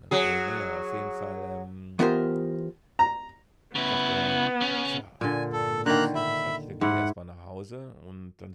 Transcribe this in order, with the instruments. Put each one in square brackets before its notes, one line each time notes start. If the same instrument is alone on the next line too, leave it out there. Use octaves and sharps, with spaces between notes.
[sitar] F#3 G#4
[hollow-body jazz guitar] E3 B3 F4 G4 A#4 C5
[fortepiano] A#5
[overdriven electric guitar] C#3 E4 [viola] B3
[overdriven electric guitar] C#3 C#4
[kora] A#2 D3 [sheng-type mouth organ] G#5
[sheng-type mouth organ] A4
[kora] D3 D#3 [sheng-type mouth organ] A#3 A#5 F#6
[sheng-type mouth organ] E5 B5
[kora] G#2 E4 [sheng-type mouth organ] F#5